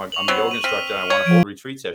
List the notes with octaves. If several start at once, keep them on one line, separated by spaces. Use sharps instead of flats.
C#6 F7 F#7
F#3 B3 C4
D#7
C4 F6 B6 D#7
C#5 G#6
F3 D7